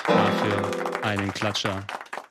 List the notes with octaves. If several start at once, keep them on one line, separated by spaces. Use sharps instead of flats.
F3 G3 G#3 B3 C4